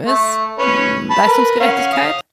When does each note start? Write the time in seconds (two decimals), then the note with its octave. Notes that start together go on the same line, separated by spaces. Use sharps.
0.07 A3
0.59 C#4 B4 C#5
1.10 A5 B5
1.27 A#4 B4
1.60 C#4 F5 F#5
1.93 F5 D#6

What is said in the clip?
ist, Leistungsgerechtigkeit.